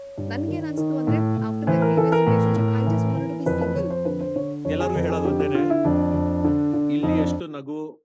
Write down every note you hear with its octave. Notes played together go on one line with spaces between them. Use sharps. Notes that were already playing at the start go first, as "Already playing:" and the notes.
Already playing: C#5
G2
D#3
D#3
A2
A2
E3 C5
A#4
E3 A4
A#4
A2
A2
E3
E3
F2 B4
B4
F2 C#5
C5
D3 B4
C5
D3 C#5
F2 C#5
G#4
F2 A4
G#4
D3 G4
G4
D3 F4
E4
F2 D4
F2
D3
D3
F2 D#4
D4